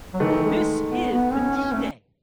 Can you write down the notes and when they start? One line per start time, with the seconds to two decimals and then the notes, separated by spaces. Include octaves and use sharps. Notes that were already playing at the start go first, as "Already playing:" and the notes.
0.13 F#3
0.20 D#3 E3 A3 D#4
0.43 G#3
0.89 B3
1.11 B3
1.34 C#4
1.57 C#4
1.72 A3